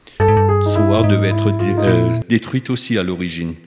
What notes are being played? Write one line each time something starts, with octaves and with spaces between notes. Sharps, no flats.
G2 A4
G#2
G2
G#4
D#4
E4
G#2 D#4
E4
F4
D#4
A#2 E4